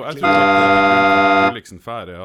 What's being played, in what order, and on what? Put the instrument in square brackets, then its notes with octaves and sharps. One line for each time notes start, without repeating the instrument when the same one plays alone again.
[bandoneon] G2 F5 D#6